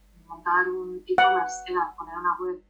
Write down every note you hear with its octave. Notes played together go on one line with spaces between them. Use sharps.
F#5